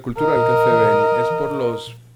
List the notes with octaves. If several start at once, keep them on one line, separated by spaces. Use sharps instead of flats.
A#4 D#5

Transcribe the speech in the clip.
cultura del café, Benny, es por los